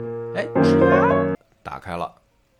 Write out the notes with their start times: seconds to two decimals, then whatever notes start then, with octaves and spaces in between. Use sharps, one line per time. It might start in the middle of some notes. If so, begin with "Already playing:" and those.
Already playing: A#2 A#3
0.55 F#2 D#3 A#3 C5
0.81 C5
0.92 C#5
1.11 C#5